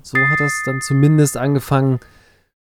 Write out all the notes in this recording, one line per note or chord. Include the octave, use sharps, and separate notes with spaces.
D#6 A6 C7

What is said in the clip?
So hat das dann zumindest angefangen,